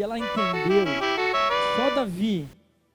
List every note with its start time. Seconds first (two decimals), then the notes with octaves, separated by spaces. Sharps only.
0.20 B4 D5
0.37 C#5 E5
0.53 F#4 A4
0.69 E4 G4
0.85 C#4 E4
1.01 E4 G4
1.17 F#4 A4
1.33 C#5 E5
1.50 B4 D5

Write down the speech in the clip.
ela entendeu. Só Davi